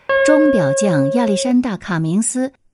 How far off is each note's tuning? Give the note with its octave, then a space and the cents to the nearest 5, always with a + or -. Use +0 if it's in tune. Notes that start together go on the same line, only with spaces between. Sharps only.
C#5 -35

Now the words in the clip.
钟表匠亚历山大·卡明斯。